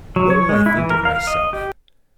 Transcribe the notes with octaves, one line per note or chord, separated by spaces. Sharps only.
F#3
C#5
G#3
E4
E3
A#4
F5
D#5
G4